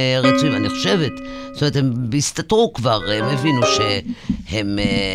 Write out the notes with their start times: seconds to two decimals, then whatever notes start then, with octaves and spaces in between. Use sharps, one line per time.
0.23 C4 C#5 D#6 B6 D#7 F#7
3.00 B4
3.20 G3 G#3 C#5 G6
3.47 B5
3.62 C#3 G4 D#5 D#6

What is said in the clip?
רצויים, אני חושבת, זאת אומרת, הם הסתתרו כבר, הם הבינו שהם